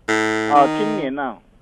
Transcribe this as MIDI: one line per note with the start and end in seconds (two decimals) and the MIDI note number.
0.08 0.50 45
0.55 1.03 51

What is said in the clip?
啊，今年呢、